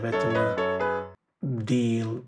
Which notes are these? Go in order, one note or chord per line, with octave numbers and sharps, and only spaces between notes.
F#2 A4 C#5
C#5
B4 D#5
F#2 A4 C#5
G#4 B4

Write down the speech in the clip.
vet du nu, eh, deal